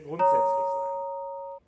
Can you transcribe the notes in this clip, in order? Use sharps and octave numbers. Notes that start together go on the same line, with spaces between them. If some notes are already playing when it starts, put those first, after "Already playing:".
C#5 A#5 D#6